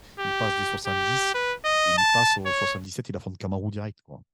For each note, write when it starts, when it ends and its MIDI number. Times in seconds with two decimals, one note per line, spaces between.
0.19 0.77 67
0.86 1.34 67
1.34 1.54 71
1.65 1.96 75
1.98 2.34 81
2.45 2.75 73